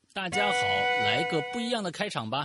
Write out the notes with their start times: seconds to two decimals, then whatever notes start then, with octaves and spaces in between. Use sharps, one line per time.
0.33 B4 F#5